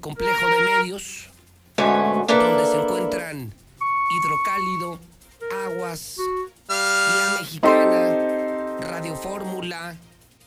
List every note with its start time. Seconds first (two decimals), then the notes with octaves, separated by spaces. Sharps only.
0.18 A#4
1.78 D2 G#2 B2 A3 C#4 C#5
2.28 A#3 D4 E4 A4 B4
3.82 C#6
5.42 A#4
6.18 F#4
6.70 G3 F5 F6
7.63 C4 D#4 G4 A4 C5 C6